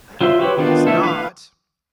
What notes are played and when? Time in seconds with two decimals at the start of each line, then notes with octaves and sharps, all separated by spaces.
0.21 F#3 F4 C5 E5 C6
0.39 F#4 G4 B4 C#5
0.57 D#3 B3 D4 D#4 F4
0.87 E3 F3 A3 E4 A4
1.03 B4 F5